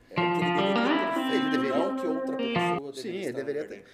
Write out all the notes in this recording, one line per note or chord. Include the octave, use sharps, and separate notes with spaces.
F3
F3
G3
A#3
E4
C4
A#3
F3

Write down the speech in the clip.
É o que ele deveria ter feito, Ele deveria. não que outra pessoa Sim, deveria ele estar no deveria ter.